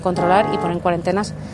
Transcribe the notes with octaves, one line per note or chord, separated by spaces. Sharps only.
D3 A3 G#4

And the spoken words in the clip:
controlar y poner en cuarentenas